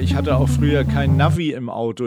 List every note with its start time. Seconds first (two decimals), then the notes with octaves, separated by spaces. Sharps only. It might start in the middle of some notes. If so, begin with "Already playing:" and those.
Already playing: F2 D3
0.11 C#4
0.30 D#2 C#3 C#4
0.39 C4
0.49 B3
0.59 A#3
0.69 C#4
0.87 A3
1.07 F#2 D3 E3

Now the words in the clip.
Ich hatte auch früher kein Navi im Auto.